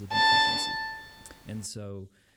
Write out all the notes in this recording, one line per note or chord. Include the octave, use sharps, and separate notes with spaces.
A5